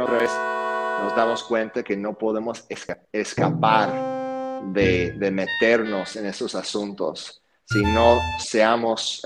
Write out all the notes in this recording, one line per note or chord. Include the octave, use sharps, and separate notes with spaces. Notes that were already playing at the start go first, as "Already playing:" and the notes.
A3 F#4 B4
B2 D3 E3
C4
D#2 A2 G#6
A#5
D4
A#2 F6
E2 A5